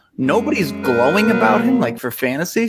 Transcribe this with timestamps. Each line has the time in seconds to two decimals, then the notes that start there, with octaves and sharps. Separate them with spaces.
0.22 F#2 G#3
0.83 A#4 B4
1.24 B2 F#3 A#3 B3